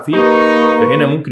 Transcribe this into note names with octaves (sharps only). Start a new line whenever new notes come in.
A#3 D#4 G4 B4 A#5 C#6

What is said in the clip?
فيه فهنا ممكن